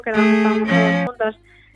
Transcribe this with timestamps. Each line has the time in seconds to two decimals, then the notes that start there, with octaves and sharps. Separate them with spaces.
0.14 A3 G#4
0.66 F3 C#4